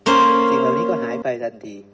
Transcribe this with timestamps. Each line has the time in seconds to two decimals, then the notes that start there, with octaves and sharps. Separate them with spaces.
0.06 A#3 C#4 C5